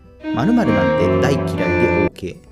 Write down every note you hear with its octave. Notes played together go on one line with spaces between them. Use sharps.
D#4
D#3 A#3 C4
F#2 E3
F2 D4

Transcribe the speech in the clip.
〇〇なんて大嫌いで OK。